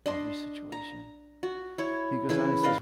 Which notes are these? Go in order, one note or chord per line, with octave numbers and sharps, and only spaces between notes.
D4 D#5 C6
A#5
F#4
E4 C#5
C#3 E3 E4 B4
B4 D5 D#5 F5